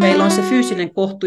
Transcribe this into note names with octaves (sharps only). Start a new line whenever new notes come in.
F4
D4
E4
F#4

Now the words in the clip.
meillä on se fyysinen kohtu